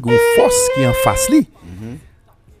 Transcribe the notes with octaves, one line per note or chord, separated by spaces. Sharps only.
A#4
B4
C5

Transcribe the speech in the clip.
gon force qui en face li, mhm.